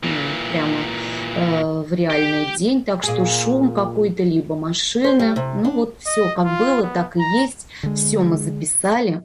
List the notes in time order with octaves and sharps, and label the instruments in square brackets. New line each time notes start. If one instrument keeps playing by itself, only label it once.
[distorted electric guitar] A#2 E3
G4 G5
[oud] A#2 G#4
[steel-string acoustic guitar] C5
G3
C3
D4
[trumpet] D#5
F4
B3
A#5
[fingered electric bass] D3 G#3